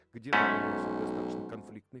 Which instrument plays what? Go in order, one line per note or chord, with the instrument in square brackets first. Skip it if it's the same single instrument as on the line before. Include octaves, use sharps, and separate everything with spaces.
[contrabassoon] B1 [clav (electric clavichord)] G#2 A3 C#4